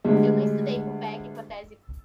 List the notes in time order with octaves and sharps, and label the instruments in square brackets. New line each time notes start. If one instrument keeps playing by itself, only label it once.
[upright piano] D2 G3 G#3